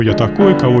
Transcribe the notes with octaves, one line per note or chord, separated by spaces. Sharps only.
D3 F3 G#3
D3 G3 B3 D4 F4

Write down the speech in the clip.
я такой, кого